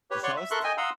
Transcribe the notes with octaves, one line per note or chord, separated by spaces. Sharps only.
G4 B4 C#5
C#5 D5 F#5 C6 C#6
E5
A4 A#4 E5 C6 C#6 F#6
D#5 G5 G#5
F5 F#5 A#5 C6 D#6 E6